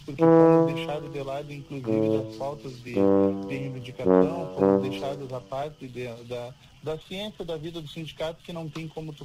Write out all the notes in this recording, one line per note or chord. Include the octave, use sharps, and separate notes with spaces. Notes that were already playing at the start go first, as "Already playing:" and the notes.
E3
A2
G2
F#2
G2